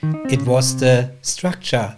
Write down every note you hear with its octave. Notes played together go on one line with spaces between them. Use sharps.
D#3
D#4
C4
C#3
C3